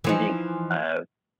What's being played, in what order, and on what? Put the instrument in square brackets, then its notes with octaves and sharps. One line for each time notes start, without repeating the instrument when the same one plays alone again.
[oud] E3 F3 D#4